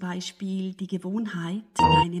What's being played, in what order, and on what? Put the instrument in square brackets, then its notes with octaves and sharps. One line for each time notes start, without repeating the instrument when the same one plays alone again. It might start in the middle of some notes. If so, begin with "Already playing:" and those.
[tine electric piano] E2 D#3 E3 [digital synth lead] A#5